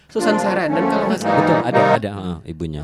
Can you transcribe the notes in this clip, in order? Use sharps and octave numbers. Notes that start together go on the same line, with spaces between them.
C3 F3 A#3 D4 F4
F#2 D3 F3 A3 C#4
G#2 E3 G3 A#3 D#4
C3 D#3 G3 A#3 D#4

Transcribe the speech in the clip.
Susan Sarandon kalau nggak salah. Betul, ada ibunya. ada heeh, ibunya.